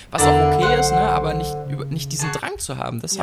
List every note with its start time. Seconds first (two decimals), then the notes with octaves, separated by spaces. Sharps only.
0.18 E2 D3 D4 E4 A#4
0.62 B1 C5 F#5
1.65 C#3
2.19 F#4 G#4 A5